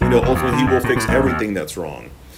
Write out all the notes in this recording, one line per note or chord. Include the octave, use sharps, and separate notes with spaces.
B1
F1
D#2
D3
F2
A2
A2
A#1
D#2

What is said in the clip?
We know ultimately he will fix everything that's wrong.